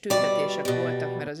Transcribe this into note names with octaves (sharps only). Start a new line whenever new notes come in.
B2 G3 D5
B2 G3